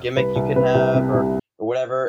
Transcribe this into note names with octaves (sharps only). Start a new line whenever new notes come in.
C2 B4
C2
C3 B4
C2
C3
C2